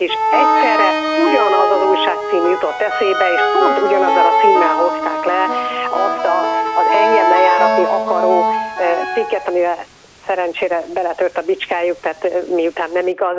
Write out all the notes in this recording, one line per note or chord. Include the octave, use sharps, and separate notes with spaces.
A4
D#4
D#5
D#4
D#5
G#4
G#4
D#4
G#4
G#4
B4
F#5
D#5
F#5
G#4
C#4
C#4
A4
A4
D#4
D#4
D#4
D#4
B3
B3
E4
E4
A4
A4
E4
A4
C#5
A3
A3
A3
A4
G#5
F#4
G#5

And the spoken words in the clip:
is egyszerre ugyanaz az újságcím jutott eszébe, és pont ugyanazzal a címmel hozták le azt a, az engem lejáratni akaró cikket, amivel szerencsére beletört a bicskájuk, tehát miután nem igaz,